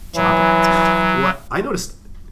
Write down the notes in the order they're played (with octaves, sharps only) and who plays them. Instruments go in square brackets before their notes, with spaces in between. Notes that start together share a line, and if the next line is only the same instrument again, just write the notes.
[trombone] E3 [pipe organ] F#3